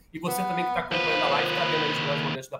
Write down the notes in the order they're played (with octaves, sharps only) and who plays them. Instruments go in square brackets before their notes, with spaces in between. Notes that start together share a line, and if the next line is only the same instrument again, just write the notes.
[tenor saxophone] B3
[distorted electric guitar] D#2 B4 [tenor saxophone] F3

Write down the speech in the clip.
E você também que está acompanhando a live, está vendo aí os melhores momentos da